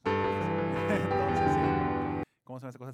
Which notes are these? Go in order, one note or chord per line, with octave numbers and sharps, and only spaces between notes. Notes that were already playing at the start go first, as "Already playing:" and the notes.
G2 A4
G2
E3
E3
G2
G2
E2 G4
E2
G4
D3
D3 F#4
E2